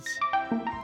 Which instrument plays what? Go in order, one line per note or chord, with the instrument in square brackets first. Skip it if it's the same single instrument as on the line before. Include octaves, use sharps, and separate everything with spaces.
[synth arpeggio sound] A#6
D6
G5
A#3
A#5